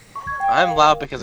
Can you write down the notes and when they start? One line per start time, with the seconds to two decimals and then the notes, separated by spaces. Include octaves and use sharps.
0.16 C#6
0.27 G#6
0.40 G5
0.55 F5
0.71 A#4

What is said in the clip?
I'm loud because